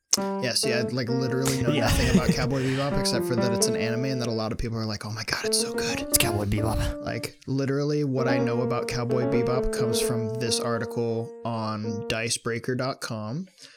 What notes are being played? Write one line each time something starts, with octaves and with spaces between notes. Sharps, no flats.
G3
A3
A#3
D4
C#4
A#3
G3
F3
G3
A3
A3
A#3
A#3
C#4
D4
D4
F4
D4
A#3
C#4
A#3
A3
C#4
A#3
A3
A3
A#3
A3
A#3
A#3